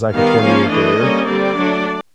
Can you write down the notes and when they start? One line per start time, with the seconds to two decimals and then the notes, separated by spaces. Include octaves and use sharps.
0.13 D#3 G3 B3 F5
0.42 F3 A#3 C#4
0.70 E3 A3 D4 D#5
0.99 D3 G3 A#3 C#4
1.27 D3 G3 C4 D5
1.55 F#3 A3 D4